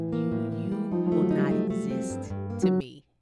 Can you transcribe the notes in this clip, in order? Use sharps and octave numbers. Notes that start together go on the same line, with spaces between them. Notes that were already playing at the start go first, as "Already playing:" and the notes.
Already playing: A2 E3
A#3
A2
A#3
G3
F3 D#4
F3
A3
F#3
D#4
G3
A3
A3
C4
G2
G2
A#3
F#3